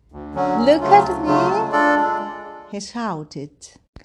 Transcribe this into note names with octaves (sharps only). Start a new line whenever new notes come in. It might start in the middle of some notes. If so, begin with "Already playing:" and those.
D2
D3 F#3 C#4
D2
C#3 F#3 A3 F4
D2
C#3 F#3 A3 F4
G#3
D4 F4 A4 D5
G#3